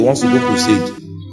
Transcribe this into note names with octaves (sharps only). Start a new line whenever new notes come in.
B3